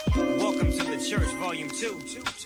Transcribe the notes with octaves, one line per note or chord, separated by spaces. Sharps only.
C4 C#4 D#4 F4 D5